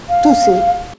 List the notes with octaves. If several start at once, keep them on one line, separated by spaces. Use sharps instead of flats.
F5